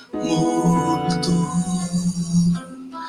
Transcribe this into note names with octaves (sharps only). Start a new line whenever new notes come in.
G#3 B3 D#4 F#5
F2 D3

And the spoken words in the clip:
molto